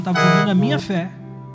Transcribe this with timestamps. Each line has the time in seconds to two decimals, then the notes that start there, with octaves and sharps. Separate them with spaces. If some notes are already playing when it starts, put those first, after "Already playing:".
0.14 D#3 E4 G#4 D#5 F#5
0.55 C#3